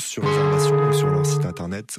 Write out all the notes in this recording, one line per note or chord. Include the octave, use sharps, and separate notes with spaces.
D3 G#4 C6